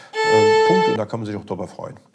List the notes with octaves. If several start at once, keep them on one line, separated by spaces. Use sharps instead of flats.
A4